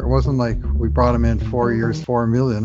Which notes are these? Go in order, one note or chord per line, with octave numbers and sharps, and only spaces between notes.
C2
B2
F#1
C#2
D2
C#2
A2
G3
D#3